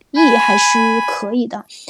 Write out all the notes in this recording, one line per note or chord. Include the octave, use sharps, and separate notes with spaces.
G#5 B5